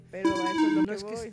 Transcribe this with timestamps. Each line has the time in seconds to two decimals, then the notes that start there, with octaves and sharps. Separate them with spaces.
0.25 E4
0.35 E4
0.46 E4
0.58 D#4